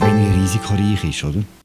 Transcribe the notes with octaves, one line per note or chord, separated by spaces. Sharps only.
A2 G4 A4 C5
F#3 E4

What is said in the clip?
weniger risikoreich ist, oder?